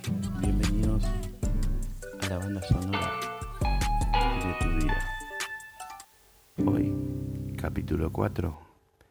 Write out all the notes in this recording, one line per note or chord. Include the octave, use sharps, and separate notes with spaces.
G2 B2 F3 G3
F3
F1 G2
G#1 C#2 A2
A4 F5 A5 D6 F#6
G#5
C4 G4 A#4 B4 G#5
F#4 D#5
A5
G1 C2 G3 D4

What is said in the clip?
Bienvenidos a la banda sonora de tu vida. Hoy, capítulo 4,